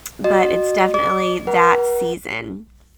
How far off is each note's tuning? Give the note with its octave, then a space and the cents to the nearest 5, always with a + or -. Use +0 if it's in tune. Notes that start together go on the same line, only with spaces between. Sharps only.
F#4 +0 D#5 -30
D5 +40 D6 -35
B4 -45 F#5 +20 A#5 +10